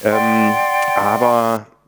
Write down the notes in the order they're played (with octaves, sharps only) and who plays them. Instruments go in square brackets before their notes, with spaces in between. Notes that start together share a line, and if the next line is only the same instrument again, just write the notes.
[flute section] D5 F#5 G5 C6